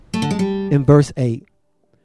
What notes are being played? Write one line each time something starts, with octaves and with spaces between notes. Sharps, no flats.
A3
D3
G#3
G3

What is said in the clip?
In verse 8,